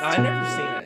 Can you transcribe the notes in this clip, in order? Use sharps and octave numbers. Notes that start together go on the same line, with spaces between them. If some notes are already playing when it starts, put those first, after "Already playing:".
Already playing: F#4
B2